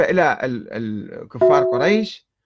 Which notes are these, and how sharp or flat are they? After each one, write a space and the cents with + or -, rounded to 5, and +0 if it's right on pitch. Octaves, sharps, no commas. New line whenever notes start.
F#4 +0 E5 -15